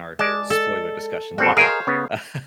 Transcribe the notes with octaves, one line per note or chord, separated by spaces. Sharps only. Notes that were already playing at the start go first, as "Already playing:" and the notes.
G#3 D5 A5
A4
G3 C4 F#4 A4
G#4 A#4 C5 C#5 D#5 F5
C#3 B3